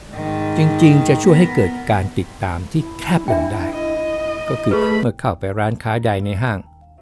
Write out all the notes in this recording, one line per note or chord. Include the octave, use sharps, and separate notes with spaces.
G#2 D#3
B3 A#4
E4
D4 E5 G5
D#5
A3 G#4 B4 B5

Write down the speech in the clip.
จริงๆ จะช่วยให้เกิดการติดตามที่แคบลงได้ก็คือเมื่อเข้าไปร้านค้าใดในห้าง